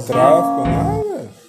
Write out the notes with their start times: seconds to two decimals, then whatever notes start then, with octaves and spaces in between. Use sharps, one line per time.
0.12 A#3 C#4
0.65 C#2 A2 E3